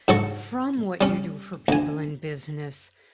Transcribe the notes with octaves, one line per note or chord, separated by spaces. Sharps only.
G#2 F#3 A4 C#6
G3 C#4
D2 G#5